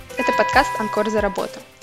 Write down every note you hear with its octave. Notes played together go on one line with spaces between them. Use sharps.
B5 G#6 B6 D#7